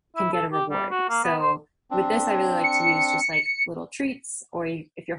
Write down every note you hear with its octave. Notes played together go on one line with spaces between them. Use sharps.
E4
A4
G4
G3
F#4
A#3
B3
C5
C4 D4
C#7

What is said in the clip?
can get a reward. So with this, I really like to use just like little treats, or if your